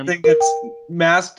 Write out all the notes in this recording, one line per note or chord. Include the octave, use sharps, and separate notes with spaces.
A#4
G5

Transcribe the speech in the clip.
something that's masked